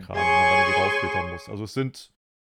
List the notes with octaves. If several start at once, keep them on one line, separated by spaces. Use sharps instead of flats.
G#4 C#5 G#5 C6 C#6